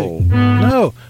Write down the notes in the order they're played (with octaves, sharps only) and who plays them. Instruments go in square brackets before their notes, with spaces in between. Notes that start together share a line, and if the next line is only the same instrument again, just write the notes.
[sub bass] F2
[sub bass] G#2 [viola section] B3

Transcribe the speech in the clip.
No. No,